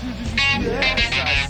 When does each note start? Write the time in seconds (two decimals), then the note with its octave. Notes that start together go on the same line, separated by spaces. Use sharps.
0.38 C#4
0.83 C4
0.98 A#3
1.12 C3
1.27 C#3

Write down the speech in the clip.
dude, did you see yes, that? Yes,